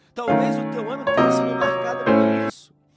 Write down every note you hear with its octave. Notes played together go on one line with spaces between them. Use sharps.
D#3 A3 C#4 F5
C#5
C3 F#3 A#3 D#5
C#5
A2 A3 C#4 C5